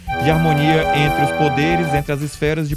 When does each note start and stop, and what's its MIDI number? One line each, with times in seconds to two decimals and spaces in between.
0.09 1.99 40
0.09 1.99 79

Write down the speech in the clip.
de harmonia entre os poderes, entre as esferas de